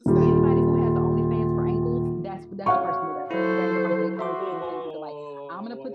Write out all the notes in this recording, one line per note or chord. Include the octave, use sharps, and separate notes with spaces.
D#1 G3 F4
F#4 C#5 F5 F#5 C#6
F#3 E4 A4 C5
F#4 E5 C6 D6